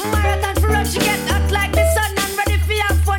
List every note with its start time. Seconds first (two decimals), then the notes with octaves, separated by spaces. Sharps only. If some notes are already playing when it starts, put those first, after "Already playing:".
0.04 G#2
0.23 G4 C#5 D#5
0.68 D3 A#3 F#5
0.96 D#2 G3 D4 B4
1.76 E5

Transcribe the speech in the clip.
Marathon for run, she get hot like